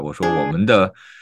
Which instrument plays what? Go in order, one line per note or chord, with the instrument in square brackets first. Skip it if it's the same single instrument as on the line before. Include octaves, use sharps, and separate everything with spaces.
[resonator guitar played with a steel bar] D4 G#4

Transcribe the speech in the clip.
我说我们的